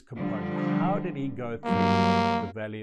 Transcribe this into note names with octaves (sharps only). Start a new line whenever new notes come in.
D3 F3 G3
G2 F#3 G3 A#3